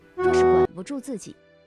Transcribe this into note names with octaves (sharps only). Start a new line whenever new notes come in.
E2 B2 F#4